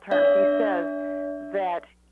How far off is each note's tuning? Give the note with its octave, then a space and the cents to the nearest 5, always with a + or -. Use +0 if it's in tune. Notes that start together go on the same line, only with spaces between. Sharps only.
D4 -5 C#5 +45 E5 +0